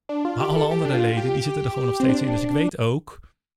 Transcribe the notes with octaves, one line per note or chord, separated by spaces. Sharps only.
D4
F4
G4
A4
G4
D4
F4
G4
C4
D4